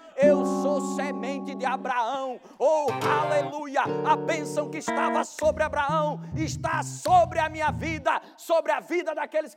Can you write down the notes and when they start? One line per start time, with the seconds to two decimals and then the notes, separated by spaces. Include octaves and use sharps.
0.22 G3 C4 C#4 F#4
2.72 G#5
2.88 C3 G5
3.01 C3 D#3 A4
3.21 F5
3.85 D3 F#3 A#4
4.88 A#3 E4
5.43 E1 B1 B2
5.89 E3
6.32 F1 D#2 B2 D3
6.73 C3
7.08 F1 B1
7.68 A1 E2 A#2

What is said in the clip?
Eu sou semente de Abraão. Oh, aleluia! A bênção que estava sobre Abraão está sobre a minha vida, sobre a vida daqueles